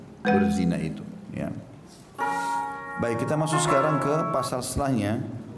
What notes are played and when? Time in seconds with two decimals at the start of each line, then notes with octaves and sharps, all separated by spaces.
0.25 G#3 B4 F#5
2.18 C#4 A#4
3.52 F4
3.66 E4 C#5 E5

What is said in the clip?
berzina itu. Ya. Baik, kita masuk sekarang ke pasal setelahnya.